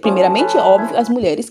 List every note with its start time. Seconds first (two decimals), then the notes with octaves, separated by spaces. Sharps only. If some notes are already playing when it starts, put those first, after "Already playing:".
0.04 F3 A3 C#4 F4
0.38 C#4 A4 B4
0.78 E4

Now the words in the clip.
primeiramente, óbvio, as mulheres